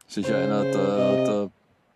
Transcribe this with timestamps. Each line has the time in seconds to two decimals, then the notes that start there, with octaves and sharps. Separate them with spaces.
0.24 C#3 C5
0.60 C5
0.96 C3 D#5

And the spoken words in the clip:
sicher einer der, der